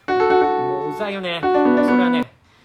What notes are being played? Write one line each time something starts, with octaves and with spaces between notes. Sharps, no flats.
F#4
A4
F#4
F#4
F#4
D4
B3
D4
B3